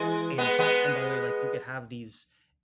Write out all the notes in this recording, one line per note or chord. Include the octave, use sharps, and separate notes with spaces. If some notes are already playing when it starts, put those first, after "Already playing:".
Already playing: E3 G#3
G#3 B3
G#3 B3